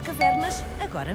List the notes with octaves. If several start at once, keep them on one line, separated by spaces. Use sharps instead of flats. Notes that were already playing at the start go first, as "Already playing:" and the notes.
F#5